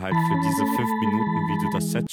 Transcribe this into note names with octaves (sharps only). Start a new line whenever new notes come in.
E3 A5 B5
C#4
A3
A3
G#3
E3
G#3
E3